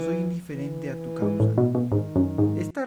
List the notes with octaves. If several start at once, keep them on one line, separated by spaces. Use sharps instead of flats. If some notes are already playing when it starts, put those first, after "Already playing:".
Already playing: E3
E3
G#2
A2
B2
B2
G#2 D#3
F#2
G#2